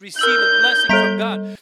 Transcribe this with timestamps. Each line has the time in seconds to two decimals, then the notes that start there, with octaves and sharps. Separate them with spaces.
0.19 A#4 E6 G6 F#7
0.89 G3 A4 A#5 B6 D7